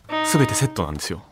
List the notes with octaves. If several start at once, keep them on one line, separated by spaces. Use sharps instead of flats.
D#4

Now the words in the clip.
すべてセットなんですよ。